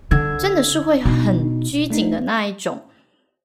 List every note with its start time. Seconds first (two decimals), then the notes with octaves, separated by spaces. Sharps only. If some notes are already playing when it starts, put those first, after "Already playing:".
0.11 D3 E6 G#6
1.05 B2 D4 D#4
1.90 A3 D4 D#4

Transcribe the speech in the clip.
真的是会很拘谨的那一种。